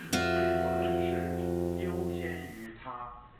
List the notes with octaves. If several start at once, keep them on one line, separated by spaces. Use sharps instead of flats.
F2 F4 F#4 E5